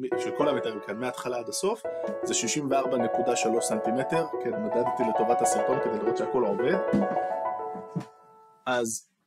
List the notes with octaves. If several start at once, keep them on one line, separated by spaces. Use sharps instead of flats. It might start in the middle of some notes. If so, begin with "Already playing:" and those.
F#4 B4
A4 C#5
B4 E5
A4 C#5
F#4
A4
F#4 B4
B4 E5
C#5 F#5
C#5 F#5
C#5 F#5
C#5 F#5
B4 E5
A4 C#5
C#5 F#5
E5 A5
F#5 B5
F#4 B4
B4 E5
E5 A5
F#5 B5
E5 A5
C#5 F#5
C#5 F#5
C#5 F#5
B4
A4 C#5
A4 C#5
B4
A4
F#4
A4
A4
F#4 B4
A4 C#5
B4 E5
C#5 F#5
C#5 F#5
E5 A5
F#5 B5
A4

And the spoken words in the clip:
של כל המיתרים כאן, מההתחלה עד הסוף, זה 64.3 סנטימטר, כן, מדדתי לטובת הסרטון כדי לראות שהכל עובד. אז